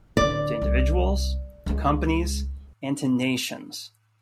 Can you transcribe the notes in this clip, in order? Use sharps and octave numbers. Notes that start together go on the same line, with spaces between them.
D1 D3 D5
C2
C#2 G#3